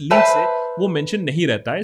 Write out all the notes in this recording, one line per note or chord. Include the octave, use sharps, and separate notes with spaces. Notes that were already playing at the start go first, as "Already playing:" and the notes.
B4 C5 E5 A5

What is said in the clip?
लिंक से वो मैंशन नहीं रहता है